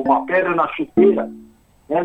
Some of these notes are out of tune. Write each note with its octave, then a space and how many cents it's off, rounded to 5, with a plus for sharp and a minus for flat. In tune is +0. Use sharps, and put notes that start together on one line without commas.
C4 +40 A5 +0
A3 +5 D4 +0 F4 +0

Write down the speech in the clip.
uma pedra na chuteira né,